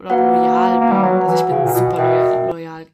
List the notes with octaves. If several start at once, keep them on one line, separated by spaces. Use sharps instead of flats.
A#3 F#4 B4 F#5
A#3
G3
F#3 F#4 B4 F#5
E3
C#3
A#2
B2
B2 F#4 A#4 E5 G5